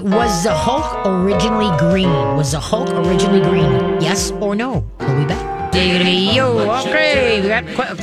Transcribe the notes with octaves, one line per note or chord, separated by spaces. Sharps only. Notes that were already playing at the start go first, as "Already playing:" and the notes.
F3 G#4 E5
A#3 B3 D#4 D#5
A3
B3 A4 C5 D#5
D5 F5 F#5
C#3 E3 C#4 D4
F3 G3
D#2 A#2 D3 A#3 F#4 G4 G5
F3 G#3 C5